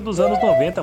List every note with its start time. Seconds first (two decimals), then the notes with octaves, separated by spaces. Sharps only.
0.17 C5
0.24 F5
0.32 F#5
0.39 E5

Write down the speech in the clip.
dos anos 90,